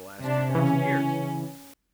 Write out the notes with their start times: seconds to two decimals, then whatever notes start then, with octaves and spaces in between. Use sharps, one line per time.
0.21 C3 D4
0.55 C#3 E3 C#4